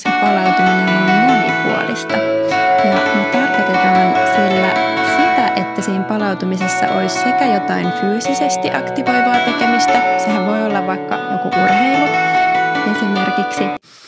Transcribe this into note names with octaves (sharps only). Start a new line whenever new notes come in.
D4 F#4
E4
D4 F#4
B4
A4
E3 B4
F#4
E3 A4
B4
A3
A2 E4
A2 F#4
E4
D4 B4
A4
F#3 B4
B4
D4 F#4
E4
A2 F#4
B4
A4
A3 F#4
E4
A3 F#4
E4
F#4
B2
B2
D4
F#3 F#4
E4
D4
F#4
D3
B3
F#3
B2
B2 F#4
E4
D4
F#4
F#3 A4
D4
D3
B3
B3 F#4
F#4 A4
E3 A4
A4
F#4
E3 F#4
B4
D4 B4
B4
B3 D5
D3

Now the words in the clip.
se palautuminen on monipuolista. Ja me tarkoitetaan sillä sitä, että siinä palautumisessa olisi sekä jotain fyysisesti aktivoivaa tekemistä, sehän voi olla vaikka joku urheilu esimerkiksi,